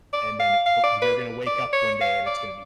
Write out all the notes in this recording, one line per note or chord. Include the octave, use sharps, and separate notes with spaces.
D5
F5
F5
D5
B4
D5
C#5
F5
D5